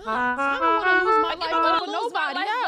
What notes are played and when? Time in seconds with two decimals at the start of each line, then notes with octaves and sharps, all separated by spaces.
0.07 A3
0.16 B3
0.38 C#4
0.61 E4
0.83 F#4
1.06 A4
1.52 E4